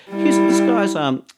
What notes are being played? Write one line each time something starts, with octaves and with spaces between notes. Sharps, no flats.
G3 E4